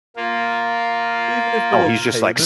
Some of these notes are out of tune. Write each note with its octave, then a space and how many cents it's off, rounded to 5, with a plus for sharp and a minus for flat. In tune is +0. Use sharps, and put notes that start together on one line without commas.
A#3 +0 F4 +0